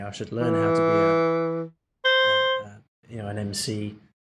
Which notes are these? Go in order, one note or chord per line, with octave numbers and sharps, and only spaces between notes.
E3
C5